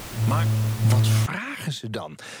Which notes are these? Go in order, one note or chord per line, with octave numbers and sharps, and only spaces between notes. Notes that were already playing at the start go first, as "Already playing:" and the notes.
A2
A2